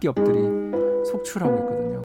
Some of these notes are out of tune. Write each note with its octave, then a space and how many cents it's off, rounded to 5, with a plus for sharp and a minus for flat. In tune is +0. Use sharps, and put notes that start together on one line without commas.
G#3 -35 D#4 +0
F4 -30 B4 +0
A#3 +30 B4 -15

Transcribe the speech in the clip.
기업들이 속출하고 있거든요.